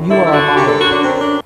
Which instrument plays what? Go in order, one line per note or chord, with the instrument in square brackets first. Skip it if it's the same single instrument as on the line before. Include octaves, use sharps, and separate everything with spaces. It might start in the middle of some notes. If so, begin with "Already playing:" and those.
Already playing: [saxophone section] F#2
D3 E4
E4
D3 F#4
F#2 G4
A4
D3 F#4
D4
F#2 C4
D4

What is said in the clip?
You are our model.